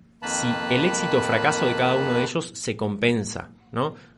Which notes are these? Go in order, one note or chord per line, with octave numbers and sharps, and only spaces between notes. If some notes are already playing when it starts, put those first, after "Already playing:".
F2 D#3 A#3 B4 A5 B5